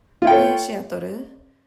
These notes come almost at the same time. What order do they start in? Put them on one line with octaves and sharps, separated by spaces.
F4 E4 G5 A4 C#5